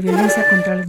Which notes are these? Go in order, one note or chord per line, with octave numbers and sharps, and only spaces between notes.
A4
F4
G#5
G#4
D5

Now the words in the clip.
violencia contra las